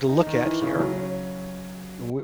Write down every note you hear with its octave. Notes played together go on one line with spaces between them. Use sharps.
D#4
D#3
E3
C#3
F#3
C#4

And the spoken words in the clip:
to look at here. We,